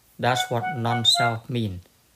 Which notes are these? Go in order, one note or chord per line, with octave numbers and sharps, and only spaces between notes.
F#5
F#5
F#5
F5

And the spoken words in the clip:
that's what non self means.